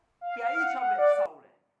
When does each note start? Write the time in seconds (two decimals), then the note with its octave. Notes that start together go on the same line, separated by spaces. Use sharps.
0.21 F5
0.41 F5
0.60 F#5
0.79 F#5
0.98 D5